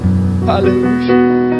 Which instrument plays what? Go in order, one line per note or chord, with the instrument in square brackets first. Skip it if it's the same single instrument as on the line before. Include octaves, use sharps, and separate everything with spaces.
[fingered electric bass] F#2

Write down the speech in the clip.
Aleluya.